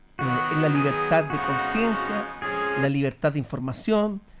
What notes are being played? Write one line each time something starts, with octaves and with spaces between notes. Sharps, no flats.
D#3 F#3 B3 F#4
G#4
F2 C#3 G#3 B3 D#4 F#4
F2 F3 G#3 C#4 F4 G#4